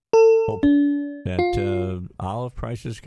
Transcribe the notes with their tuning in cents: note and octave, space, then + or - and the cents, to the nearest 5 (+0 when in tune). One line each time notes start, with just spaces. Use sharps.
A4 +35
D4 -35
F4 +20